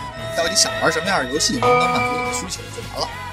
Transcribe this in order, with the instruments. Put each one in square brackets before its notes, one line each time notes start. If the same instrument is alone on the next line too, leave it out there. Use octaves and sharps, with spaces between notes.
[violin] E5 A#6
[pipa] B3 [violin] D7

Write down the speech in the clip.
你到底想玩什么样的游戏，能不能满足你的需求就完了。